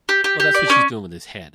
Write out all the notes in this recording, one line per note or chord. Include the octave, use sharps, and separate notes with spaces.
G4
G4
G4
D5
C#4